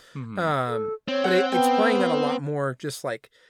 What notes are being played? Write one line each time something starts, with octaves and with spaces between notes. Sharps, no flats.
A4
C4 C#5
F#5
B3 G5